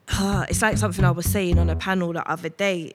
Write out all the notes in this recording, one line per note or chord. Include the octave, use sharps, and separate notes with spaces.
A2
C3
F#2
G#2
C3
F#2
E2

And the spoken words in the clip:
uh, it's like something I was saying on a panel the other day.